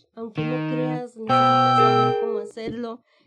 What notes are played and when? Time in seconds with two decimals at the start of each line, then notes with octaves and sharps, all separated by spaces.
0.38 D#3
1.29 B2 C5 G5 E6
1.78 G#4 A#4